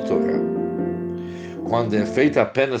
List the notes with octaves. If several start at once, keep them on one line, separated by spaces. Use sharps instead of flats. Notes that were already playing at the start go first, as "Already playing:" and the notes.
Already playing: A3 C4
G3 A#3
F3
F3
F3
E3
F3
F3 A3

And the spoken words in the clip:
Torá, quando é feito apenas